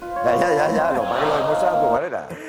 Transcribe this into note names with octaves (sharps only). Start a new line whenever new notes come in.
F4
C#5
B3
C4
G#5
D#4
F5
A#3